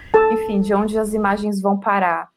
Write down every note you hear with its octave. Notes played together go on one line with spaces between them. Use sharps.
A4 A5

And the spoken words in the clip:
enfim, de onde as imagens vão parar.